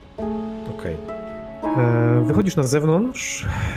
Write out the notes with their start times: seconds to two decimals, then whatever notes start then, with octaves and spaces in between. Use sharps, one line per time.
0.18 A3 G#4
1.08 E5
1.62 D#4 E4 C#5 G#5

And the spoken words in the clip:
Okej. E, Wychodzisz na zewnątrz